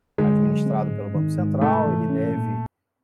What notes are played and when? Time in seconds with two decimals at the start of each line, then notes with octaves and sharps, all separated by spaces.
0.18 D3 G#3
0.43 F#3
0.66 C4
0.90 G#2
1.15 D#3
1.38 G#2
1.61 C3 A3
1.86 E3
2.10 C#4
2.34 A#2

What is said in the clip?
administrado pelo Banco Central, ele deve